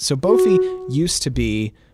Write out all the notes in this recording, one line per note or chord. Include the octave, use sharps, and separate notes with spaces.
F#4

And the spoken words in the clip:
So, BOFI used to be